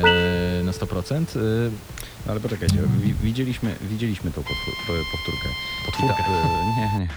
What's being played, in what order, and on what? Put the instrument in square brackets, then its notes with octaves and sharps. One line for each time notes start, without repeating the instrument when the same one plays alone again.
[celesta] A4 A#5 F#6 B6 E7 F#7
[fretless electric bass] F#2 D#3 G3 G#3
A#2 C#3 F#3
C#3 G3
D#1
[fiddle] C6
A5